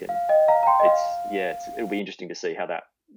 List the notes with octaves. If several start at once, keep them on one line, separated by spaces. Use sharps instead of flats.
F5
D#5 G5
F5 A#5
A#5
G5 C6
D#5
F5